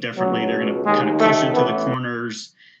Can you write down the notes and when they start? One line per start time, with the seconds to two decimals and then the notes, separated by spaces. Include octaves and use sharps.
0.15 C#2 B2 F#3
0.84 D#2 D#3 G#3
1.19 A3
1.53 A1 A2 E3 B3